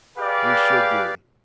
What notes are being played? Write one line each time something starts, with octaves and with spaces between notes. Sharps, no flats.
G4 G#4 B4 D5 F5